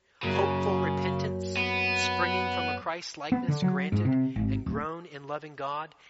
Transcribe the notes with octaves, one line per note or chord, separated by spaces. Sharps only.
F#2 C#3 A#3 F#4
B3
B3
D3
F#3
G#2
C3
G#1
D1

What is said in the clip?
hopeful repentance, springing from a Christ likeness granted and grown in loving God,